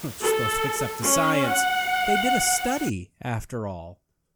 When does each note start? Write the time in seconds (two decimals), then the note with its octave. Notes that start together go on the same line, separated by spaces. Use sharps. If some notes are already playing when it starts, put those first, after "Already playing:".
0.21 A4
1.03 C#4
1.51 F#5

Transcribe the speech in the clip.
We're just supposed to accept the science. They did a study, after all.